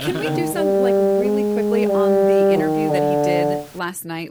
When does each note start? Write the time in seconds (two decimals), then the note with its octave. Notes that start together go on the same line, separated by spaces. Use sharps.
0.21 D#3
0.54 G3
1.21 G#3
1.88 G3
2.56 D#3
2.89 D3